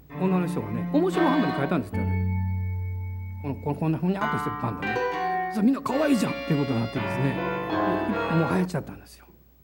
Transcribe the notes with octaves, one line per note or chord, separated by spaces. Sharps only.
D3 F3
F3
E3 F3 D#4 F4 F#4
F#2 A3 A5 C#7
D3 G#3
C4 F#4 G4
B4
F3 F#4
C#4 D4 F5
D7
B1 C#3 A4
A1 E4 F4 B4
G2 D#4 E4 F#4 G#4 C5 G#5
C#3 E3 A#3 E4 A#4 G#5